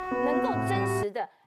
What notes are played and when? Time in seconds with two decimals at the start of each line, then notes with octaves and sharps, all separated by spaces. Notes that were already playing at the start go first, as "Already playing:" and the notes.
Already playing: F#4
0.11 B3
0.32 C4
0.53 A2
0.74 G3